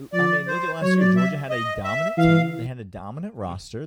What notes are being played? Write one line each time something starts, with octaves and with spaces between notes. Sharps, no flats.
F3 D5
C5
F#3 C#5
D5
E5
D#5
E5
E3 F5